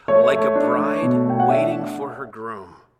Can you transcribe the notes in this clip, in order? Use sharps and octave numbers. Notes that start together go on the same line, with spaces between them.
A3 C#5
A3
D4
A3
B2
A3 G5
F#5
D4 E5